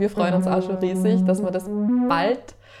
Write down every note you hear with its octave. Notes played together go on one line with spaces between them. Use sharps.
G#3
F#3
F3
F#3
G#3
F#3
G#3
B3
C#4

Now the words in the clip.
Wir freuen uns auch schon riesig, dass wir das bald